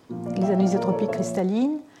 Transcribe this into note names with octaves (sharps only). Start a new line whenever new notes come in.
A#2 F3
D5 F5
E5 G5
A#2 F3 D5 F5
A#4 D5
A4 C#5
A#2 F3 C#5 E5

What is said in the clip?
les anisotropies cristallines,